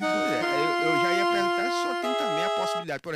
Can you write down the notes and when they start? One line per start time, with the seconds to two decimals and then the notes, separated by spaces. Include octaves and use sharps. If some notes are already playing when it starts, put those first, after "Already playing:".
0.01 D#4 F#5
0.42 F4 C6
2.03 G#4 E5